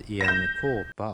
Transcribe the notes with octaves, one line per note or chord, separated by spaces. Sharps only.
G6 A#6 E7